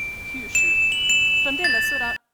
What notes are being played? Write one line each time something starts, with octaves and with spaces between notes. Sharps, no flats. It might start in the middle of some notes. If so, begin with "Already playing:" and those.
Already playing: D7
E7
F#7
E7
A6